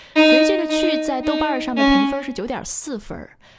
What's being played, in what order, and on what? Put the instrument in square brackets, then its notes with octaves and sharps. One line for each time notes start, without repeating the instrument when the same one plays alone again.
[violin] D#4
D#4
D#4
C#4